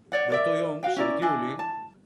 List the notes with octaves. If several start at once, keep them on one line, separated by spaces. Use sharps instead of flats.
C#5 D5 F#5
A#4 D5 E5
F#4 B4 F5 G5
C#4 E4 A#4 D5
D4 E4 D#5 G#5
A5